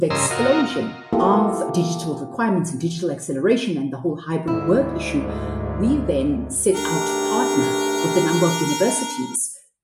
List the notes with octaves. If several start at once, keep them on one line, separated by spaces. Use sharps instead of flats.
G2 C#3 A#4 D#5 C6 E6
F4 F#4 A#4 D#5
A#3 B3 E4 F4 G4 A4
D2 G#2 E4
B1 A3 D4 G4 A#4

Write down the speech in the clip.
the explosion of digital requirements and digital acceleration and the whole hybrid work issue. We then set out to partner with a number of universities